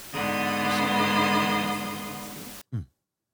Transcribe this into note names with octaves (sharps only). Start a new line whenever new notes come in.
G#2 D3 B3 C6 D#6